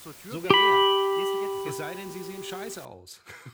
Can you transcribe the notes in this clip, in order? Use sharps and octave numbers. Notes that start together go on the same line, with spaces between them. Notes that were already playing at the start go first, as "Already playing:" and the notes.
G4 B5